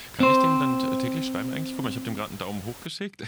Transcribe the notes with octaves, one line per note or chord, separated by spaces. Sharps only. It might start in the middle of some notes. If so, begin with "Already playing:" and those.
C4 C5